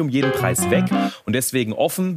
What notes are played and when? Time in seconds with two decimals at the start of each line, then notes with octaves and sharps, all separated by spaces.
0.22 G4 G#4 C5
0.39 B2 F#4
0.58 F#2 F4
0.74 B2 F#3
0.91 G3 C4 D4 A#4 F5